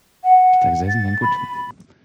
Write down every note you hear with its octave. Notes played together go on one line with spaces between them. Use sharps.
F#5
A6
B5